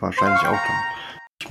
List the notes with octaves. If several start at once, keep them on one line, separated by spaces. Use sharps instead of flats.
C5
F5
C#6
G5
A#5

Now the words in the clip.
wahrscheinlich auch dann. Ich